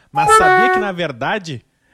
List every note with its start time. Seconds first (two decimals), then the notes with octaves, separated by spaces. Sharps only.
0.16 G#5
0.28 A4
0.39 F#4